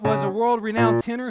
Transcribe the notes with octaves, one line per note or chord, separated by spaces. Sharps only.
C#3
A#2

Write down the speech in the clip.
was a world renowned tenor